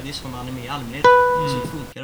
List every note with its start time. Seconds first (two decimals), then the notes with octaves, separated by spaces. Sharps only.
1.04 B4